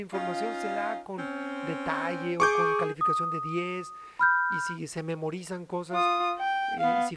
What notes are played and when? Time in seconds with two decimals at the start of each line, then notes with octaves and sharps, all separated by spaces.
0.13 C#4 D#4 F4
1.17 C4 C#4
2.40 G#4 C#6 D6 G6
3.01 D#6
4.19 B5 F6 G6
5.92 F4 D#6
6.39 G5
6.80 B3 F5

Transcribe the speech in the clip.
información se da con detalle o con calificación de 10 y si se memorizan cosas, eh, si